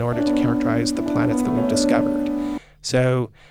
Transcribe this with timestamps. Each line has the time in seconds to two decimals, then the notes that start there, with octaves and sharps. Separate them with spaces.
0.12 D4
0.19 C#4
0.26 B3
0.33 C#4
0.95 E4
1.06 D4
1.17 C#4
1.31 B3
1.44 A3
1.57 C#4
1.70 D4